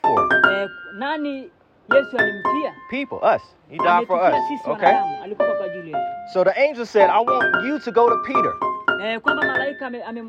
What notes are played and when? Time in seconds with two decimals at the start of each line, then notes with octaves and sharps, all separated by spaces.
0.04 A5
0.17 D6
0.31 G6
0.44 F6
1.91 F6
2.19 A6
2.45 C6
3.79 C6
4.32 A5
4.86 G5
5.40 D5
5.93 F5
7.00 A5
7.27 D6
7.41 G6
7.54 F6
8.08 D6
8.35 D6
8.62 C6
8.88 F6
9.28 F6
9.42 A6
9.55 A6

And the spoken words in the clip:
for? Eh, nani Yesu alimfia? People, us. He died for us. sisi Okay? wanadamu, alikufa kwa ajili yetu. So the angel said, I want you to go to Peter, Eh, kwamba malaika ame, ame,